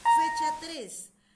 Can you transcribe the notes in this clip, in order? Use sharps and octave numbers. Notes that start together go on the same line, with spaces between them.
A#5